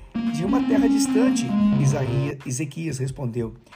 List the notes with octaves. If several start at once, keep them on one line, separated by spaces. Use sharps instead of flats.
A#3
C#4
C4
C#4
C4
A#3
G#3
C#3
C3
A#2